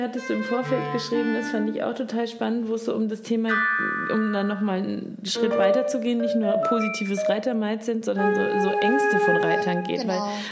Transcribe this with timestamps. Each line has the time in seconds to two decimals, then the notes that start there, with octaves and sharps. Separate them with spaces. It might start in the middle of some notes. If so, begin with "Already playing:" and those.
0.17 C5
0.41 C5
0.63 D3
1.13 D4
3.48 D6 D#6 F#6 G6 A6 B6
5.35 A#3
5.51 D5
6.20 D5
6.43 E5
6.63 E6
6.81 D7
7.17 D#5
8.18 G#4 G#5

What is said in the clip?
hattest du im Vorfeld geschrieben, das fand ich auch total spannend, wo es so um das Thema, um dann nochmal einen Schritt weiter zu gehen, nicht nur positives Reitermindset, sondern so, so Ängste von Reitern geht. Genau. Weil